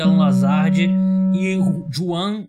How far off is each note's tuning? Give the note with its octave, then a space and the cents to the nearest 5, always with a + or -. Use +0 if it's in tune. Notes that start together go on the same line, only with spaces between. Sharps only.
F#3 +35